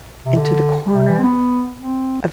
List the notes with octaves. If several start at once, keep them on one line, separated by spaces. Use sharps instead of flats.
C3
D3
C3
E3
C4
B3
C4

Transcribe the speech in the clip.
into the corner of